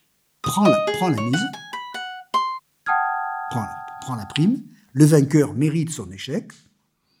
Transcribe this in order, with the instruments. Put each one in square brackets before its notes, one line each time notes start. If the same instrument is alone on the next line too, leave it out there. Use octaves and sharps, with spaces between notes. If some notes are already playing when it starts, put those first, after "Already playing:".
[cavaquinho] D#6
D#5
G#4
C#5
F#5
G#5
B5
F#5
C6
[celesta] F#5 G5 A5 D#6 F6 G#6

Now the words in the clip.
prend la, mise, prend prend la prime, le vainqueur mérite son échec,